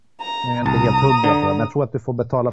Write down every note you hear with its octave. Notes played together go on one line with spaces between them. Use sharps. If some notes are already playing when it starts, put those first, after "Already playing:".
A#5
C2 A5 A#5 D#6
D3